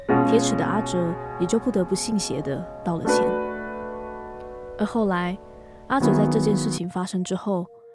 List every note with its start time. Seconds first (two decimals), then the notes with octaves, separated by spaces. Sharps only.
0.09 B2 G#3 C#4 F4
3.05 A3 D4 F#4 B4
6.00 D#3 F#3 B3 E4 G#4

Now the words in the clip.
铁齿的阿哲也就不得不信邪的道了歉。而后来，阿哲在这件事情发生之后，